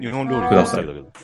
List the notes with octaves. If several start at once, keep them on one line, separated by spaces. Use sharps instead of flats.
A#3
B3
A#3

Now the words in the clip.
日本料理くださいだけど、